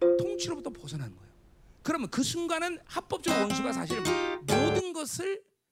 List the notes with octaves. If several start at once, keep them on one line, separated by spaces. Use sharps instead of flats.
F4 C5
C4 B4 D#5
C4
F#4
D#4 F4 G4
D2 G#2 D3 F#3 G5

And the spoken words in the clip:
통치로부터 벗어나는 거예요. 그러면 그 순간은 합법적으로 원수가 사실 모든 것을